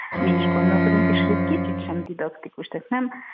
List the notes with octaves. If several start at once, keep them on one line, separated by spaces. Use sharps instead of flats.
F#2 F3